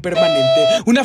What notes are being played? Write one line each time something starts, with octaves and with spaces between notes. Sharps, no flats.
E5